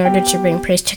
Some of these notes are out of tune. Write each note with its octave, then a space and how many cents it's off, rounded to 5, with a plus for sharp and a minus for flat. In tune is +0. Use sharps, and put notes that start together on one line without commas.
B3 -10 G4 +0